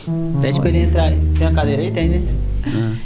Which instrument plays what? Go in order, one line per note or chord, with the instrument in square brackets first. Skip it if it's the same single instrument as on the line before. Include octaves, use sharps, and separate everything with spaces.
[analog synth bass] E3
C#3
D#2
A2
C#2
G1